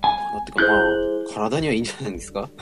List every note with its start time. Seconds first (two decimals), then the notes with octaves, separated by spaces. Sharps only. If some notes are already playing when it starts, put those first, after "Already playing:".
0.04 G#5
0.58 E4 G#4 C5 F#6 G6